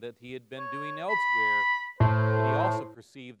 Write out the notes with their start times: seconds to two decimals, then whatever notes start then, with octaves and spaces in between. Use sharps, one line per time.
0.58 C#5
1.10 B5
2.00 A2 C5